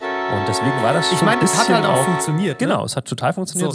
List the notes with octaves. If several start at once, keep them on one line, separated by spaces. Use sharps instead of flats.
C#4 F#4 A4 A#4 E5 A5